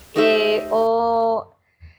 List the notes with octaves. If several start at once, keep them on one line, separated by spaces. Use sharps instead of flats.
A3 D#4 G4 C5 E5